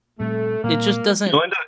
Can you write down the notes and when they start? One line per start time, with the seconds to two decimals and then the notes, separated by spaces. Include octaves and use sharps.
0.20 A#2 G3 A3 C4
0.63 A#2 G3 A#3 C4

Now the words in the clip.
it just doesn't You'll end up.